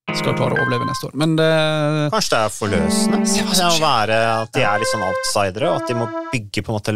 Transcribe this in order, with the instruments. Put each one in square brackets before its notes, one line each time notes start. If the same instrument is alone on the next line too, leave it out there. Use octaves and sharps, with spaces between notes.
[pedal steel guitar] D#3 F3 G#3
C6 G6
[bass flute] G3 [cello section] A3
[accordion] G#5
C5
E4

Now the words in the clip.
skal klare å overleve neste år. Men det Kanskje det er forløsende? Det som å skjer. være at de er litt sånn outsidere, og at de må bygge på en måte